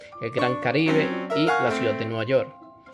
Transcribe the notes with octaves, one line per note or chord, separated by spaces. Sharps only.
D4 C#6
F#3 C4 C#4
A#4 E5
A#4 F5 F#5 G#5 C#6
A3 C4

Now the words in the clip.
el Gran Caribe y la ciudad de Nueva York.